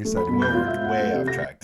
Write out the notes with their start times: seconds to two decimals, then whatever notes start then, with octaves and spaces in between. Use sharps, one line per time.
0.05 A3
0.17 B5
0.29 B2
0.42 G6
0.54 F4
0.67 E5
0.84 F#5
0.99 A3
1.13 C3
1.28 A#6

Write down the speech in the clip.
East Side of New We're York. way off track.